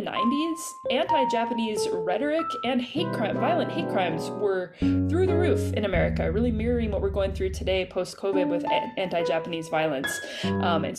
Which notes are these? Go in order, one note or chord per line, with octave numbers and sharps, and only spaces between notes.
C6
C5
A#5
A4
E6
B2 D#3 G3 E4 B4 C5
B2 G#3 C4 G4 C5 E5
F#3 B3 D4
G#4
F#2 C#4
C#4 D#4 G#4
F#1 D2 E3 A#3
D4
A5
B4
G#6
G2